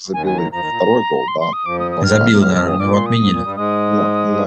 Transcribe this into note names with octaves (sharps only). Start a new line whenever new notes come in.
D#2 D#3 G#5
G#5
A#5
F2 F3 A#5
D#2 D#3
A#2
C6
C6
D#6
F2 F3 D6
D#6
D#6
D#2 D#3 F6
D2 D3
C3
A#2 F6
F6
D#6
A#2 D6
C6
D#6
G#2
A#2
G2 G3
G#2 G#3 D#6